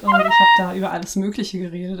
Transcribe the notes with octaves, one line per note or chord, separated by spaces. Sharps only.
C6
F5
D#5
E5
A#5